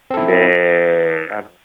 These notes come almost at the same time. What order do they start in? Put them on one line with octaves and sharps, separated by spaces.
C4 A4 E4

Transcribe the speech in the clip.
de